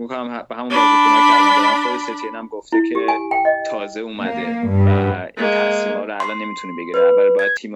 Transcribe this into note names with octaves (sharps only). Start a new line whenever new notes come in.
D4 B5
E4
G4
G#5
G5
D#5
A#3
G2
G#3 A#3
C6
B4
G#6